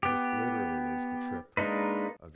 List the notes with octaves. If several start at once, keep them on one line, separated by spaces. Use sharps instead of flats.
B3 G4
G#3 A#3 D4 D#4 B4